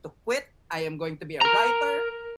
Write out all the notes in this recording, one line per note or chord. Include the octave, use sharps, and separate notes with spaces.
A#4 A#5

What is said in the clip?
to quit. I am going to be a writer.